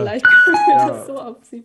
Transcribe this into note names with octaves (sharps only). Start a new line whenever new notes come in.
F#6
G#5